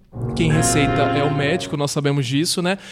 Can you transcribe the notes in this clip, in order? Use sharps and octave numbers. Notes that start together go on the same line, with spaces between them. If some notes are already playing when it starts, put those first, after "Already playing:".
F#1 B1 A#2
C4 F4 G#6
C#3 G4
F#2